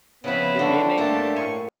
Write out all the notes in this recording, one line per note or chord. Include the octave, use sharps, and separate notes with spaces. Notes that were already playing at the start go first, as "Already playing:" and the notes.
C#3 F3 B3 C4 E4
D3 G3 B3 D4 F#4
G2 A3 A#3 G4 C5 A5
A2 G#5 C#6